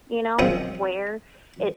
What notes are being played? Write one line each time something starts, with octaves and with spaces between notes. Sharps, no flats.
A#1 C#3 C4 D#5 G5 D#6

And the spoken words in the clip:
You know, where it,